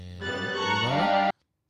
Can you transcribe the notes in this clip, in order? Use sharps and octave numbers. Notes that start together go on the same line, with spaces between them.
F#2 G3 B3 F#6 A6
A5 A#5 C#6 F#6
G3 D4 D#4 G4 F5